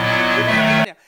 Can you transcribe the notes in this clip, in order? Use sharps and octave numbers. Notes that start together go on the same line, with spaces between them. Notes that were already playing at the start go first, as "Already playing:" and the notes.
Already playing: A#2 F#3 B3 E4 D#5
D#3 F#3 A3 E5